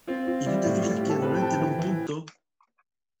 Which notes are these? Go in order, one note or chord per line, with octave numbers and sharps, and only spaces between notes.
C4 F4
C4 F4
G3 E4
A2 E4
A2 F4
G4
C4
A4
C4 B4
G5
F3 A5
G5
E3
E3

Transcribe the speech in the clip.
Y tú te fijas que de repente en un punto